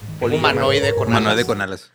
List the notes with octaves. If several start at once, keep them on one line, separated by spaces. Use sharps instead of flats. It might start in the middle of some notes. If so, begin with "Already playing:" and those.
Already playing: G#2
D#3
G#2 G#4
A#4
G#2
G#4
G#2 B4
G#2 C#5
G#2 A#4
G#2 G#4
G#2 F#4
F3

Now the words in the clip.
humanoide con Humanoide alas. con alas.